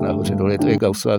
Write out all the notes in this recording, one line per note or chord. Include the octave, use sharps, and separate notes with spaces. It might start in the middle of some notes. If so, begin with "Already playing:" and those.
Already playing: G2 D3 A3 D4 G4
G2
D3 A3 D4 G4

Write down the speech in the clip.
nahoře dole. To je Gaussová